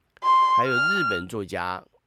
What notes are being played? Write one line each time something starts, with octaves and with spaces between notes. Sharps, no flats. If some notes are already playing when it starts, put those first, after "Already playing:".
C6
F6